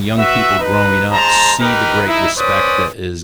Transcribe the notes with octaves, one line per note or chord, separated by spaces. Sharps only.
F#4 B4 E5
D#4 B4
G#3 C5 A5 A#5
D#4 G4 A#4 B4
D#4 E4
C#4 B4 C5 D5 D#6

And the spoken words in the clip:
young people growing up see the great respect that is